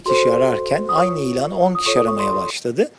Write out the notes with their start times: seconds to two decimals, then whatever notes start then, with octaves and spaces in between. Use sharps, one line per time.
0.06 F#4 A4 C5 C6
0.89 D#6
0.96 F4 A#4 C#5 C#6
1.75 D#6
1.86 F4 A4 C#5 C#6
1.96 D#6
2.08 C#6
2.19 C6
2.31 C6